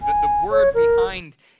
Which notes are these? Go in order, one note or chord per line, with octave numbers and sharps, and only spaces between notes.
G#5
C#5
A#4